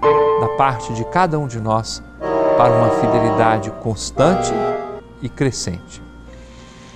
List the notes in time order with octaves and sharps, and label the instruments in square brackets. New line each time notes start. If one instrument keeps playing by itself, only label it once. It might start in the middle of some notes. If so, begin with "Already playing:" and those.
[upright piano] A4 D5 C6
[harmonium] D#3 F#3 G3 E4 C#5 D#5
B2 A#3 G4 G#4 E5 F5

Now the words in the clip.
da parte de cada um de nós para uma fidelidade constante e crescente.